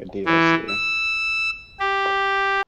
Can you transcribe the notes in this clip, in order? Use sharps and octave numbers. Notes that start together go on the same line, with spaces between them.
E3
E6
G4